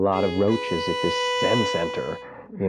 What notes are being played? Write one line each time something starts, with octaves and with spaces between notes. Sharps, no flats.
G#4
B4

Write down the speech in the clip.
lot of roaches at this Zen center, you